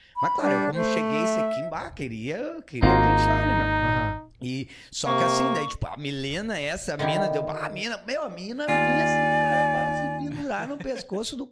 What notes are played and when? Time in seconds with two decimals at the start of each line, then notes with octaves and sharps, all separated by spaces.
0.16 B5
0.42 G3 D4
0.74 A3 C5
1.10 E5
2.82 G#1 A#3 C4 D#4 F4 F#4
5.06 C3 A#3 C#6
6.99 D3 D#3 D#4 E4 G4
8.68 D#2 F4 D5 G#5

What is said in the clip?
Mas claro, eu como cheguei sequinho, bah, queria, queria clinchar, né, meu? Aham. E só que assim, daí, tipo, a Milena, essa mina, deu. Ah, a mina, meu, a mina vinha assim, cara, para se pendurar no pescoço do